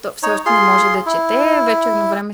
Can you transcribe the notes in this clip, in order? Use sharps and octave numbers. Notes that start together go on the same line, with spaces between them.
D#4 C#5
F4 G#4 C6
E4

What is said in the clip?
то все още не може да чете. Вечерно време